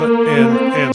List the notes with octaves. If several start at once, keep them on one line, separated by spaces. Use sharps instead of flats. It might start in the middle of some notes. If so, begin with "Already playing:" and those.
Already playing: A#3
C4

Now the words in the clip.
it and, and